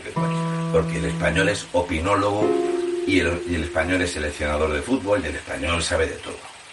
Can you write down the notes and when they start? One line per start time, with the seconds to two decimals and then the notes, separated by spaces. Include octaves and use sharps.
0.16 E3
2.42 C#4 F4 F#4 G#4 C5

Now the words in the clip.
que cual, porque el español es opinólogo y el, y el español es seleccionador de fútbol y el español sabe de todo.